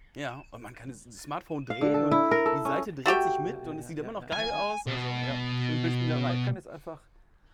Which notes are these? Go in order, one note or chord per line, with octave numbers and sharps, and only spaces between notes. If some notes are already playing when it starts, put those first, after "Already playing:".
F5
D3
A4
E4
A#4
A4
C#4
A3 F#4 G4 G5
G#5
B2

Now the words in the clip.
Ja, und man kann das Smartphone drehen und die Seite dreht sich mit Ja, ja, und es sieht ja, immer noch geil aus. Also ja, schöne Spielerei. Man kann jetzt einfach